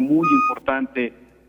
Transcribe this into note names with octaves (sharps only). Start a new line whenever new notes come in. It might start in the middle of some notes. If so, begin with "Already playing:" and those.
D#6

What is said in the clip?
muy importante